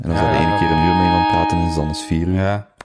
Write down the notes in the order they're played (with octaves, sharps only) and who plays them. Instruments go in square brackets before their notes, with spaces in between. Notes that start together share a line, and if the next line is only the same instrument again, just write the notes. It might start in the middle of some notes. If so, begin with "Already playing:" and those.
[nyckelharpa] D#4 G#5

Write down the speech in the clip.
En als ja, dat de ene keer een uur met iemand praten is, dan is vier uur. Ja.